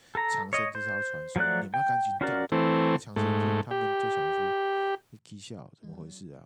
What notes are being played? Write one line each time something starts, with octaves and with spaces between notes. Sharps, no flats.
A4 A#5
C#5 D#5
C5
F3 F#3 A3 D5 F#6
G5
C#4 F4 F#4 A#4 D5
E3 A3 C4
G#2 A3
G4